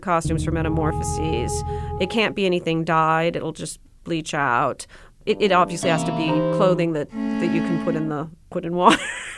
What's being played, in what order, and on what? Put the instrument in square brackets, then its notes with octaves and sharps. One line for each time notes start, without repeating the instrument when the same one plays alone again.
[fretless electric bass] E1 D2 D#3
[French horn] G#4
[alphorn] G2
[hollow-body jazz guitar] C3 C#4 [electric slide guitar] E3 E5 [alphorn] A#3
[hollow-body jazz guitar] D#4 G4 A#5 [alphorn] C5
[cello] A3 C#4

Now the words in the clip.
costumes for metamorphoses. It can't be anything dyed, it'll just bleach out. It, it obviously has to be clothing that, that you can put in the put in water,